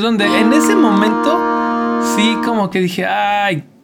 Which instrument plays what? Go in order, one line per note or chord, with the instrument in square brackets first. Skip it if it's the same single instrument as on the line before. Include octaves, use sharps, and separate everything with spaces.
[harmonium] A#3 D#4 F4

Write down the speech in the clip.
donde, en ese momento, sí como que dije, ay,